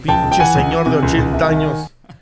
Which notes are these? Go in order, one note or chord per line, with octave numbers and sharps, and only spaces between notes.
C#2 G5 A5
C#2
G5
E3 F#5 G#5
C#2
E3
C3
C#2
C#2
C2
D#3